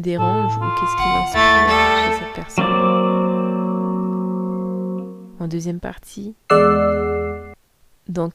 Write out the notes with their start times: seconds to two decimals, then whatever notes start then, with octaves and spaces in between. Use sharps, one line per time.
0.18 A2 A4
0.62 F4
0.98 G1 F#5
1.34 D#2 A3 E4 A6
1.68 G3 A3 A4
2.58 F#3 A#3 C4 D5
6.50 E2 G#3 D5 F#5 E6 C7